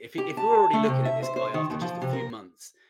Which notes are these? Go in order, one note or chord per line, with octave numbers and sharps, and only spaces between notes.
G4
A5
A3
C3
E5
C5
C5
D#3
D#2
F3
C3
A#4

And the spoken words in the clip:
If if we're already looking at this guy after just a few months,